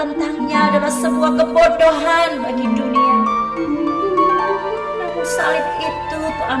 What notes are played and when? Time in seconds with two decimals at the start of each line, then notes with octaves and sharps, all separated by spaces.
0.15 E4
0.38 B3
0.53 A3 C#5
0.60 G3
0.83 B3
2.54 B3
2.65 A3 D5
2.95 C#6
3.10 A3
3.26 D6
3.56 E4 C#6
3.66 D4
3.75 E4
3.87 D6
4.02 G4
4.09 F#4
4.17 E4 C#6
4.24 F#4
4.29 G5
4.39 A5
4.47 G4 B5
4.70 A4
4.77 D5
4.93 A4
5.08 B5
5.16 B4
5.38 A5
5.83 B5
6.29 C#6